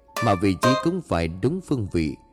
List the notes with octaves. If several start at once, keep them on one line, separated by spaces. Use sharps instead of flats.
D5
C5 D#5